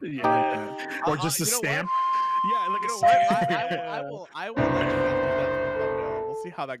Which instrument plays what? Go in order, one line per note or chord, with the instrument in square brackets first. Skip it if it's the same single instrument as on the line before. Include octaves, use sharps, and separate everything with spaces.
[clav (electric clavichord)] D#4 G4 G5
[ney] C6
[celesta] F5
[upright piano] F#1 C2 G2 [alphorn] B3 [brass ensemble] C5
[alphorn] A4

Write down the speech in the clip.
I like Yeah. that. Or Uh, just uh, a you know what? stamp. yeah, like You a know what? stamp. I, I, will, I will. I will let you guys do that to the thumbnail, and we'll see how that